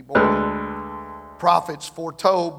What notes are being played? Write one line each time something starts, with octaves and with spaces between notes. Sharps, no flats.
D2 G#3 A4 B4 F6 F#6